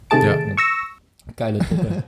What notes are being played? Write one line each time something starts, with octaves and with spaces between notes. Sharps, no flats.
C3 D#3 A3 G#4 A5 D7
C#6 E6 A#6